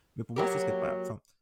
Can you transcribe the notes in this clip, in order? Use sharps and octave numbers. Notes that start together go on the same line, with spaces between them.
F#3 A#3 G4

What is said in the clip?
mais pour moi ce serait pas, enfin,